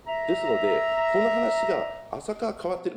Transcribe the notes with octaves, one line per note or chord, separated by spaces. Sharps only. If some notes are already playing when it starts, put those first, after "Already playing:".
E5 A#5